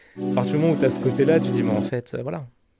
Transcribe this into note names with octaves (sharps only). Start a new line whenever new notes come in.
B2 G3 B3 D4 F#4
C#4 E4
D4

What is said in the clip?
à partir du moment où t'as ce côté-là, tu dis mais en fait euh, voilà,